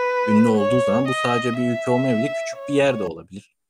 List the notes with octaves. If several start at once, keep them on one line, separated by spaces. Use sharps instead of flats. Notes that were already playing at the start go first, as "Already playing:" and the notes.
Already playing: B4
C#5
D#5
E5
C#5